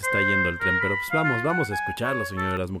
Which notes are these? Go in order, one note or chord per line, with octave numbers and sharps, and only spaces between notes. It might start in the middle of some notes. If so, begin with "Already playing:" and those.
C5
A#4
B5
F5
F4
F#5
G#5
C#5
A4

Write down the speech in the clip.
está yendo el tren, pero pues vamos, vamos a escucharlo, señor Erasmo,